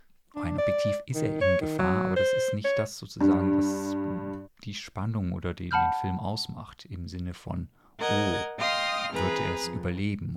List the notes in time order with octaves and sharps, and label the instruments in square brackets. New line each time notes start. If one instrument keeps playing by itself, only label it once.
[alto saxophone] D4
D5
D#3
C#5
D#3
F#3
C5
C#5
[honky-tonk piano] G2
[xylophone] F#5 A5 B5 F6 G6
[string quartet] A#4 D#5 F#5 G#6
D#5 F5 G5 C6 D#6 F6
E3 C4 G#4 B4 A#5
F2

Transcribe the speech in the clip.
Rein objektiv ist er in Gefahr, aber das ist nicht das sozusagen, was die Spannung oder den, den Film ausmacht, im Sinne von, oh, wird er es überleben?